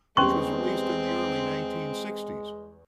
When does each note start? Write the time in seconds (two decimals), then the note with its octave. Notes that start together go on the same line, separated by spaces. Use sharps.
0.17 E2 G3 G#3 C4 C#4 C6 C#6